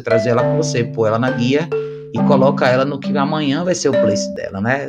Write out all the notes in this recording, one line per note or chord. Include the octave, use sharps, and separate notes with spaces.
E5
D3 C4 D5
D3 C4 C5
A4
D3 G3 C4
G3 C4
G3 C4 D5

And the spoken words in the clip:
trazer ela com você, pôr ela na guia e coloca ela no que amanhã vai ser o place dela, né?